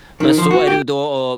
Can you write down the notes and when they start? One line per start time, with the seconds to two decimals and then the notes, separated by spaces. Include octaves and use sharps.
0.20 D#3
0.38 F3
0.51 F#4
0.67 G4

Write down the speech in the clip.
Men så er det jo da å